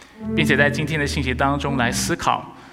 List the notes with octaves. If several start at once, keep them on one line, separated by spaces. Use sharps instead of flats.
F2 C3 A3
D#2
C2 A#2 A#3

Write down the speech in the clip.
并且在今天的信息当中来思考